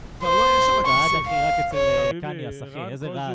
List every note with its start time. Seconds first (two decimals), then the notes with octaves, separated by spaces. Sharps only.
0.24 C5
0.87 C#6
1.27 F5
1.73 C#5